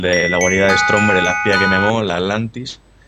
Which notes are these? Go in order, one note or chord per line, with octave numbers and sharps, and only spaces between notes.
B6
C#7
G#5 D#6 F#6 C#7
D#7
C#7
B5 D#6 F#6